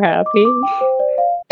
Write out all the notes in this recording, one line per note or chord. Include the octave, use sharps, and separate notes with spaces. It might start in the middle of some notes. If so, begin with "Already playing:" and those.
D#5
D6
D6
G5
C5
D5
F5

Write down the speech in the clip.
happy.